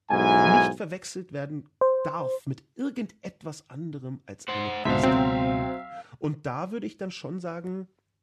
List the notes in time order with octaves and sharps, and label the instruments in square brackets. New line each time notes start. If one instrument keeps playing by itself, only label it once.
[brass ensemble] B1 G#2 E4 G#5
[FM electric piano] C5
[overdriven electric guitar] C5 F#5
[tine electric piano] C#2 B2 [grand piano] G#2 D3 C4 [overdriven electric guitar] E5 F5
[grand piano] F#3 [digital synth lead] C4